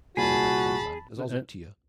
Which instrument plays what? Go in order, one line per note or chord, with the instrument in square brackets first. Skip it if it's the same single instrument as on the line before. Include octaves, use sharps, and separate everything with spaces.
[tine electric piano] C2 A#2 [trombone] F#4 [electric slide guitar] G#4 [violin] A5 B5